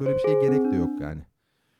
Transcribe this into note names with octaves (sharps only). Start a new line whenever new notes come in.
C5
G#4
C4
D4